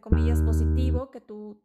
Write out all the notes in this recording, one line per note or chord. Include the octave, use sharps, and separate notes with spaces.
D#2